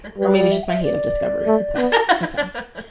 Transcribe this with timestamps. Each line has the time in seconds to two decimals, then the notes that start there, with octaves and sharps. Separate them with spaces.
0.18 G3 B4
0.35 D5
0.51 E5
0.63 G5
0.66 E5
0.83 D5
1.46 A3
1.78 B3